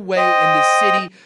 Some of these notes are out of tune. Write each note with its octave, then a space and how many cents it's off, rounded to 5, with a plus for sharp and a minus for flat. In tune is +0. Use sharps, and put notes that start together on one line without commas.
C5 +0 D#5 +0 G5 +0